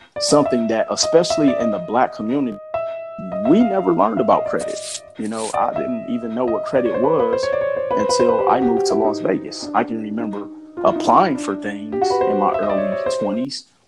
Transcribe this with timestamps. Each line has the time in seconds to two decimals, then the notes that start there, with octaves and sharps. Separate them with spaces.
0.16 D5
0.31 D#5
0.46 E5
1.03 D#5
1.30 E5
1.48 D5
1.60 D#5
2.74 E5
3.32 D#5
3.45 E5
3.60 F5
4.17 E5
4.33 D#5
4.46 D5
4.61 D#5
5.54 D5
5.62 D#5
5.76 E5
6.48 D#5
6.76 D5
6.85 C#5
6.94 C5
7.04 B4
7.19 B4
7.33 C5
7.43 C#5
7.53 D5
7.61 C#5
7.77 C5
7.91 B4
7.99 C5
8.09 B4
8.20 C5
8.29 B4
8.39 G4
8.47 F#4
8.62 G4
8.77 G4
8.90 E4
9.04 D#4
9.62 D4
10.20 D#4
10.77 F4
10.87 E4
10.96 D#4
11.35 D4
11.92 G4
12.02 F#4
12.10 B4
12.21 C5
12.54 E5
12.63 D#5
12.69 D5
12.78 C#5
12.92 C#5
13.06 C5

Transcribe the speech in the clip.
something that, especially in the black community, we never learned about credit. You know, I didn't even know what credit was until I moved to Las Vegas. I can remember applying for things in my early 20s.